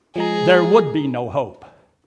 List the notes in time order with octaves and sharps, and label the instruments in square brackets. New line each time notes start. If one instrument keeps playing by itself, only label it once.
[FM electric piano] F3 G#3 A#5 [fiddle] G#4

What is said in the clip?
There would be no hope.